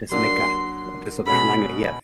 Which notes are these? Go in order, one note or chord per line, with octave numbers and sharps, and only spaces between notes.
F#3 A#3 D4 C6
B2 G#3 C#4 F#4 A4 B5